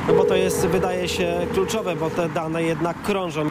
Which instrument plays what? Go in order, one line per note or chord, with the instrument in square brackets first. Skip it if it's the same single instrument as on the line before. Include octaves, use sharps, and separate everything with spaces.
[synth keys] G#4 A#4 B4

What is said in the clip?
No bo to jest, wydaje się, kluczowe, bo te dane jednak krążą.